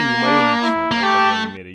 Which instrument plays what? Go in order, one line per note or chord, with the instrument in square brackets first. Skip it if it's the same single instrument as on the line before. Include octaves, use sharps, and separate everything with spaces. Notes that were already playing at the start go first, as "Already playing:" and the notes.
Already playing: [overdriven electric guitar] A#3
[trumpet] D4
E4
[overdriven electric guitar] A#3
[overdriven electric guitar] A3 [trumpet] G4